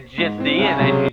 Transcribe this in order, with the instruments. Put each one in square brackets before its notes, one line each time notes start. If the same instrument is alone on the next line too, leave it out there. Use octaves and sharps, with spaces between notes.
[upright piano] G#2
E3 C4
[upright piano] C2 [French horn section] C#3
[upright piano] C3 F#3